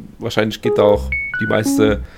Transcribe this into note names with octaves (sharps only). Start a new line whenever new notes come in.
G#4
A4
C2
C#7
F#6
C#4
B1